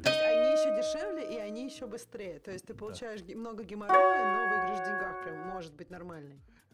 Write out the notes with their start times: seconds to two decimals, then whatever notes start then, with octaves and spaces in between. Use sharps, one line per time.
0.06 D#4 D#5
3.89 F#4 C#5